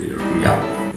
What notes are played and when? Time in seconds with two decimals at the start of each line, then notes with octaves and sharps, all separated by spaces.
0.20 C2 G3 D#4
0.42 D3 D#3 G3 B3
0.61 C#4 E4 A4
0.74 C2 B5